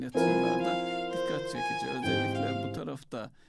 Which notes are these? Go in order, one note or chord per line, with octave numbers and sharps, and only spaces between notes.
F3 C4 E4 A#4 G#5
F5
C5
G#5
G#2 E3 G#3 C4 G4 G5
F5